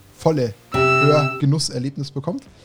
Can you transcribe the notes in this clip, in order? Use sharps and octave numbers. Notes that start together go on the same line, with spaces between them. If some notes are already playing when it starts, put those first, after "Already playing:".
C3 E6